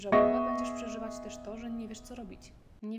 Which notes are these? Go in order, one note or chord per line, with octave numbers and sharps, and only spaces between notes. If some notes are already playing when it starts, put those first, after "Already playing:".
B3 G#4 D#5 E5 C#6 A#6